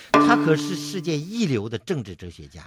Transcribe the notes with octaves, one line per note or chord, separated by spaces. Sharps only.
D3